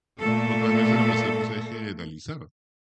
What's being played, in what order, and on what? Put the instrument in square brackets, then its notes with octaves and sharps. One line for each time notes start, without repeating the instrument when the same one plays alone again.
[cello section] A#2 A3 A4